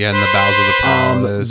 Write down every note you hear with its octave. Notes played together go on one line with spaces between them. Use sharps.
B4 C5 C6